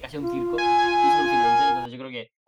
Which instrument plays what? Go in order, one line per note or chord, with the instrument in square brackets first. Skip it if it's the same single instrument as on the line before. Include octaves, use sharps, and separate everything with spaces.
[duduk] F4
[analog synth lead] G#5
[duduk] A#4